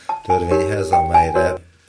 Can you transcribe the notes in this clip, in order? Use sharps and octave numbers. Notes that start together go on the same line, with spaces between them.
A5
G#5
D#4 G4 A#4 C#5
G5
G#5
F#4 A#4 C#5